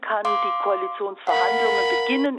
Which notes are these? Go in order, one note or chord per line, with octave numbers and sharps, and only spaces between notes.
F5 C6 D6
A#4 F5 F#5 B5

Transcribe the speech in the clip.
kann. Die Koalitionsverhandlungen beginnen